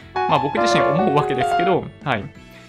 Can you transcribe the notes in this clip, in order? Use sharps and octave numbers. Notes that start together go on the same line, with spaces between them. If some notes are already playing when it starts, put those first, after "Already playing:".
F#4 G#5
A5
F4 D5
D5
C#5
F#4
G#4
F5
F5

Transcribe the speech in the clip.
まあ、僕自身思うわけですけど、はい。